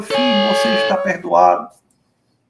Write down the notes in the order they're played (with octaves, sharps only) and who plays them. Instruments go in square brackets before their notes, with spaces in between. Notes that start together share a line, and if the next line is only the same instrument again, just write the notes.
[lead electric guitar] A4 G#5 [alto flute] C#5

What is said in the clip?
filho, você está perdoado.